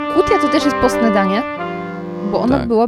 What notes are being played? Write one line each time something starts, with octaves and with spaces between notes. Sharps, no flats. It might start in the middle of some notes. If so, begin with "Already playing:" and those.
Already playing: D4
G2 G3
C4
D4
G2 F3 F4